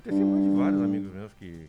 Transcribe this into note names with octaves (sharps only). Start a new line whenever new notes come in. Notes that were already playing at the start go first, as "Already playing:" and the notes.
G2